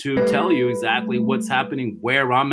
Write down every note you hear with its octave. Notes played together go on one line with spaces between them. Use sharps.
G3 A3 B4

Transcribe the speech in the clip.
to tell you exactly what's happening where I'm